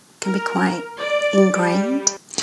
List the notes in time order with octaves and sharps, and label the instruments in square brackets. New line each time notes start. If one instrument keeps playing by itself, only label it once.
[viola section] A#4
D5
G3